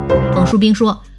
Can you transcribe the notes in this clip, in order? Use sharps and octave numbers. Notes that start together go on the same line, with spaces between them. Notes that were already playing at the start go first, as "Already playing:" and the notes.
Already playing: C#2
C2 C5
C3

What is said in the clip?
彭书兵说